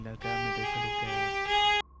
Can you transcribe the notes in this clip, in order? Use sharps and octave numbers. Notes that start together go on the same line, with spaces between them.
G4
G#4
G4
G#4